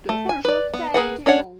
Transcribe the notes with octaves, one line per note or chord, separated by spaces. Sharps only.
A3
G#5
B4 D5
B3
A#3 G#4 B4 F#5
C#4 D4 C#5 F#5